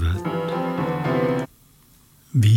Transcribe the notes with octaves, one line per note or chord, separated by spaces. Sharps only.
F3
G2 E3
F3 C4
E2 D3
C3 E3 B3 F4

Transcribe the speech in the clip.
wird. Wie